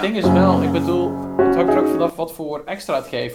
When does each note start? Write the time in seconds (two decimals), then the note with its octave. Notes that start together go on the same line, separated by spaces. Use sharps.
0.23 F#1 F#2 C#3 F#3 C#4
1.39 C#4 F#4
1.68 D#4 G#4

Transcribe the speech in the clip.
ding is wel, ik bedoel, het hangt er ook vanaf wat voor extra het geeft.